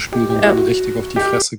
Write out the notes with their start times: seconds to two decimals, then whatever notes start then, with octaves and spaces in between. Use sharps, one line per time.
0.12 G4
0.30 G4
0.41 E4
0.47 F#4
1.16 G4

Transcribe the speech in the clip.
spielt und ja. dann richtig auf die Fresse